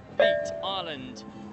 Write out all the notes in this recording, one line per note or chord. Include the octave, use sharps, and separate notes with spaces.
D5 E5